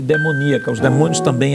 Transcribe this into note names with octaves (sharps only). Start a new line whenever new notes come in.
G6
B2 D#3 A#3 G#4
E3 F#4 C#5